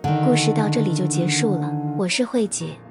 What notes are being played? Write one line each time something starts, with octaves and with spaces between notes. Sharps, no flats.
D3 D#3